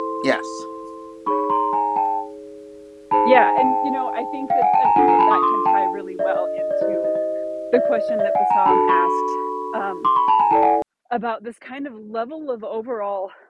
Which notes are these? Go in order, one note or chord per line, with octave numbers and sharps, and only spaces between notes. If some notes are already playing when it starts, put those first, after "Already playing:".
Already playing: E4 A4 C5 C6
D#4 G#4 C#5 B5 C#6
A#5 C6
G#5 A#5
G5 A5
D#4 G#4 C5 A5 B5
G#5 A#5
G5 A5
F5 G5
F#5 G#5
G5 A5
G#5 A#5
D4 F4 A4 F#5 G#5
G#5 A#5
A5 B5
C#6 D#6
C6 D6
G5 A5
D5 E5
D#5
D#5
D5
E4 G4 C5 D#5
D#5
D#5
D#5
D5 E5
D5
D#5
D#5
D5 E5
F#5 G#5
G#5 A#5
D4 F#4 A4 A5 B5
B5 C#6
C6 D6
B5 C#6
A5 B5
G#5 A#5
E4 A4 D5 G5 A5
F#5 G#5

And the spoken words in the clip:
yes, Yeah, and you know, I think that I think that that can tie really well into the question that Bassam asked um, about this kind of level of overall